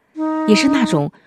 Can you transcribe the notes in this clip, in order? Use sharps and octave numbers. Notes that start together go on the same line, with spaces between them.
D#4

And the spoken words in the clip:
也是那种